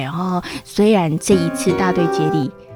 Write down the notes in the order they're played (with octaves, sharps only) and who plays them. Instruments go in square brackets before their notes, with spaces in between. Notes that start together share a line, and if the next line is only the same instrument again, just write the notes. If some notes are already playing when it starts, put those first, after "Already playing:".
[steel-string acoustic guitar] C4 C#4 D#5
C#4 F#4 A#4
[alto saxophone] G4